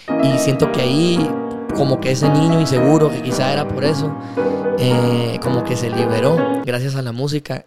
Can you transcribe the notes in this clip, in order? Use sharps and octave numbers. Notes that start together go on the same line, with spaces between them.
C#3 E3 A#3 C#4 D#5
E5
D#4 D#5
G2 G3 A#3
B2 A#3 C#4
G#2 E3 G3
B2 G#3 C#4 D#4 D#5
E4 E5
E2 D#3 A#3 D#4 D#5
G#2 G3 B3
A#2 A#3 C#4
G2 D#3 G3 B3 C#4 B4
B3 B4
B2 G#3 A#3 C#4 A#4
G2 E3 G#3 B3
G4
A#2 G#3 B3 G#4
B3 B4
B3 B4
C#4 C#5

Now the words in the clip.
Y siento que ahí, como que ese niño inseguro, que quizá era por eso, eh, como que se liberó gracias a la música.